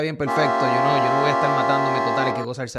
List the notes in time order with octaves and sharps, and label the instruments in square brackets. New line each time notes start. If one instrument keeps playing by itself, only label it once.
[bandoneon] A#3 C#4 F4 G4 E5